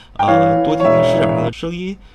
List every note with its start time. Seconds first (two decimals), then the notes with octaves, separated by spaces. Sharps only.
0.19 G5
0.27 E3 C#5 F5
0.56 E3
0.80 C#5
0.84 E1 E5
1.13 E3